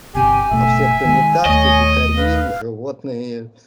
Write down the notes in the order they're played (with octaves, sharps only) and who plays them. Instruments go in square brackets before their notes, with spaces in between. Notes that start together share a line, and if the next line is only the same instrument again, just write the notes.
[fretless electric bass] G1 C3 [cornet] G4 [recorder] G#5
[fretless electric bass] F#1 B2 A3 [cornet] E5
[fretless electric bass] D#3 G#3
[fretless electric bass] D#2 A3 [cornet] C#5 [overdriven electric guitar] D#5
[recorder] B4 [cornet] F5